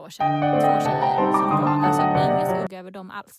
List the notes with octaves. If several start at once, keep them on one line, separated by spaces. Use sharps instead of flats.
D3 D#5 G5
D5 F#5
A3 C4
D#5 G5
C3 F#5 A5
G5 A#5
G3 C4 D#4 A5 C6
A#5 D6
D3 C6 D#6
A5 C6
F#3 A3 F#5 A5
D#5 G5
C3 D5 F#5
F#3